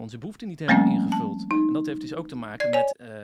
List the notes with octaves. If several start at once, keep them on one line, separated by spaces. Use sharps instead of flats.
F3 G3 A3 A#3 C4 C#4
A5
D#4
D5 G#6
C#5 G#5